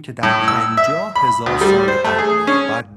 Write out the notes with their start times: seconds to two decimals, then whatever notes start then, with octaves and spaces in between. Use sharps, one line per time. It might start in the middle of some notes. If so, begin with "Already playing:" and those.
0.23 A2
0.48 E6
0.77 E5
1.15 B5
1.46 D2
1.61 G3
1.88 C5
2.04 A3
2.18 G#4
2.47 C#4